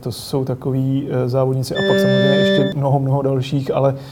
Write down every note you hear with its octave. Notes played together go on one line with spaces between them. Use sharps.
G3 A6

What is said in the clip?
To jsou takový eh, závodníci a pak samozřejmě ještě mnoho, mnoho dalších, ale